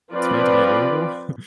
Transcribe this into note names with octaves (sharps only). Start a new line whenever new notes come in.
F3 C4 F4 B4 D5